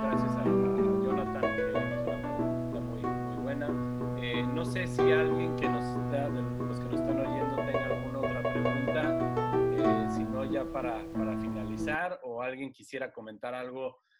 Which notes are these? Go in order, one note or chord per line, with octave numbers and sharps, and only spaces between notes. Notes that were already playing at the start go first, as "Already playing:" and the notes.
Already playing: A3
B2
E3 G3
A2 G3
A2 F#4
F#4
E3 C#5
B4
B2 C#5
D5
B2 C#5
D4
B2 E4
B2
B2 F#4
B2
B2
B2
B2
B2
B2 G4
B2
B2 F#4
B2
B2
B2
B2 E4
E4
B2 D4
A4
B2 C#5
C#5
B2 C#5
B2 C#5
C#5
B2
C#5
B2 C#5
E4
B2 F#4
A4
E3 G4
E4
A2 F#4
A2
E3
E3
A2
A2
E3